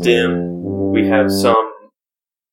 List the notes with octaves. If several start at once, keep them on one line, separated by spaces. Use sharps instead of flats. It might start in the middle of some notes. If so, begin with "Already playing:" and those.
Already playing: F2
G2